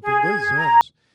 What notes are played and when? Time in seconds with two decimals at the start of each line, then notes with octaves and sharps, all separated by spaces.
0.02 G#4
0.22 G#6
0.57 A#5